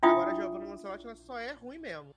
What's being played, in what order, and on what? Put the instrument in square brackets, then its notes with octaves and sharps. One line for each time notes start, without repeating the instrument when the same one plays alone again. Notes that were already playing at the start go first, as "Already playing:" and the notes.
[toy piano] D4 E4 F4 E5 G5 D#6